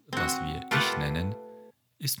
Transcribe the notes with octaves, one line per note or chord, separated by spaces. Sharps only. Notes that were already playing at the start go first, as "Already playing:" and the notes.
C4 F#4
A3 F4 G4 A4 B4 F#5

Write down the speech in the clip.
was wir Ich nennen, ist